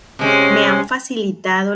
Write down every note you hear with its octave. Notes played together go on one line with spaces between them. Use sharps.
C3 G#3 C#4